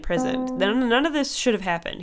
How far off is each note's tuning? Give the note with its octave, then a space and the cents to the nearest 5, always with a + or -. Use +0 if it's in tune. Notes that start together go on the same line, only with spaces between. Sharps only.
C4 -35